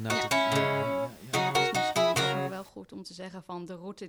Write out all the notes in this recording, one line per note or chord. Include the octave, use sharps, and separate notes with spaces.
D#4 F#4
C#4 E4
C#3 G#3
C#3 F#3 D#4 F#4
F#4 A#4
D#4 F#4
E4 G#4
C#3 F#3 F#4 A#4